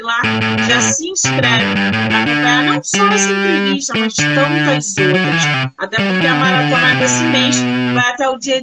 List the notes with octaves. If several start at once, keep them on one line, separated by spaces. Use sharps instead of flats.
A2
A2
A2
B2
A2
C3
B2
G2
G2
A2
A2
D3
G3
G3
A3
D3
D3
F#3
D3
E3
D3
C3
G3
F#3
E3
D3
F#3
D3
E3
D3
C3
B2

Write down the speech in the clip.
lá, já se inscreve para acompanhar não só essa entrevista, mas tantas outras. Até porque a maratona desse mês vai até o dia